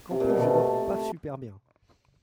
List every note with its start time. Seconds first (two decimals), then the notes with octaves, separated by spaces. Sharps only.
0.11 C3
0.20 A#2
0.30 B2
0.39 A3